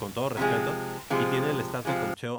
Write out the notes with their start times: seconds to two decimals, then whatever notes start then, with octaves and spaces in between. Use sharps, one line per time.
0.37 C3 F3 G#3
1.10 C3 F3 G#3
1.85 C3 F3 G#3